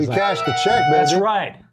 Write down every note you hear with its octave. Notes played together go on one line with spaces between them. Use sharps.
G5
E5
A#4
E5
F#5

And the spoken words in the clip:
He like, cashed the check, baby. That's right.